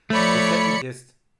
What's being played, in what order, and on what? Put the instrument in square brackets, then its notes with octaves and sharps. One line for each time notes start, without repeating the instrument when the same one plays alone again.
[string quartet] F3 C#5 D5 [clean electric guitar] A3 [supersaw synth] B5 C#7